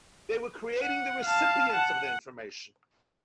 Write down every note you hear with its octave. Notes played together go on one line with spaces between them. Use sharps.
F#5
F5 A5
F#5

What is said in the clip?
they were creating the recipients of the information.